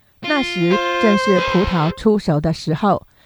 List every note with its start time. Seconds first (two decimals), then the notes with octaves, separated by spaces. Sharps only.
0.25 F4
0.71 C5
1.38 G#4 B4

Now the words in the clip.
那时正是葡萄出熟的时候，